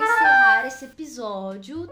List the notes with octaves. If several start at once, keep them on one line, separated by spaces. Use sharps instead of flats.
A4
A#4
A5
G5